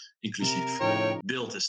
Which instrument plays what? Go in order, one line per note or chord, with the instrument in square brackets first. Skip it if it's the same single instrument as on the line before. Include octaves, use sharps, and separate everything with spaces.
[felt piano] C3 [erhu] A#4
[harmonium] A2 G5 [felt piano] C#3 F3 D#4 [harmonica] C#5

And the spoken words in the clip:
inclusief beeld is.